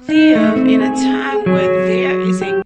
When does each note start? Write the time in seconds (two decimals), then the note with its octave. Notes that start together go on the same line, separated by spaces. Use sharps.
0.09 D#4
0.35 A3
0.56 C4
0.81 G#4
1.46 F#3
2.42 G4